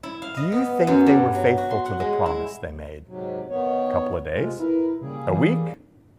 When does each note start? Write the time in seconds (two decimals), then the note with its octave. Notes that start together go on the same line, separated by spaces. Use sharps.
0.03 E4
0.22 F5
0.37 D#5
0.52 B3
0.87 F#2
1.06 G2
1.35 F#3
1.58 F#4
1.71 C6
1.86 F#5
2.00 G#3
2.26 E4
3.07 G#2 C3 F#3
3.50 D#3 B3 C#5
4.33 C3 G#3 F4
4.59 E4 A#4 B4
5.01 C#3 G3 A#3 G#4
5.25 E3